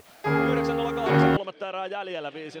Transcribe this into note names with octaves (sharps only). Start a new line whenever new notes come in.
D#2 C#3 A#3 G#4
D#2 C#3 A#3 F#4